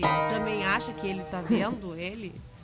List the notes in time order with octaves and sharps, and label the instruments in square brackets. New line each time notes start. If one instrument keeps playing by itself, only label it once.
[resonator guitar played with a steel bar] D#3 [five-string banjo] F5 B5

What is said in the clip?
Ele também acha que ele está vendo ele.